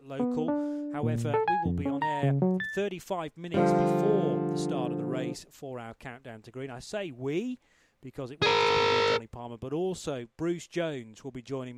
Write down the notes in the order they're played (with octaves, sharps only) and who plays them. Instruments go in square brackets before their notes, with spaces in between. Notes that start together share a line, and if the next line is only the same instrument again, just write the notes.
[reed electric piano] B3
D4
A#2
A4
G#5
F2
C#4
A#5
C#3
F#3
A6
[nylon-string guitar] D3 F3 G3
[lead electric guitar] G#4 A#4